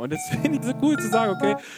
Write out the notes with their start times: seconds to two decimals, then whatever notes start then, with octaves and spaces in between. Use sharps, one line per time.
0.15 F#5 D7
0.36 C3 D#3 A3
0.95 F4 F6
1.12 F#5 F6
1.40 C#4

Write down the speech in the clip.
Und das finde ich so cool zu sagen, okay,